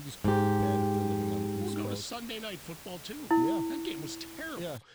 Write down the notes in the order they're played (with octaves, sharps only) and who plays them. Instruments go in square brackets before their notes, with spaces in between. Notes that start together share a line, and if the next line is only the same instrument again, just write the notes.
[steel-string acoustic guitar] G#2 G4
[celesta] E4